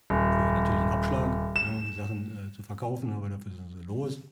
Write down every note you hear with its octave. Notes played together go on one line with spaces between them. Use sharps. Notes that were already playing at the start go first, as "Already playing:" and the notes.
D#1
E7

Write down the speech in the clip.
für natürlich einen Abschlag ja, die Sachen äh, zu verkaufen, aber dafür sind sie los.